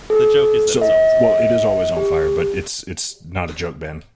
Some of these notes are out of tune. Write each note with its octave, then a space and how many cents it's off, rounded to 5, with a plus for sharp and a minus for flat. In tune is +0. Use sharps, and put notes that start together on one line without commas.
A4 -40
D#5 +45
G4 +30